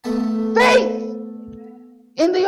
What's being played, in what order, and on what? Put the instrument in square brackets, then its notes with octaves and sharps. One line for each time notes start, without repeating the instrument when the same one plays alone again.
[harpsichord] A3 B3 A5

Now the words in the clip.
Faith in the